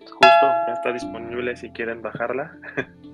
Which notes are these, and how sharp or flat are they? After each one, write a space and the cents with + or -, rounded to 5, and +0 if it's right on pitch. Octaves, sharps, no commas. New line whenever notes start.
F5 -45 G#5 +35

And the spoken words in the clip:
Justo, ya está disponible si quieren bajarla.